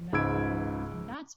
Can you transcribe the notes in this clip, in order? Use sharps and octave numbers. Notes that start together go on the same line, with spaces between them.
C#2 G#2 B5 E6 G#6 D7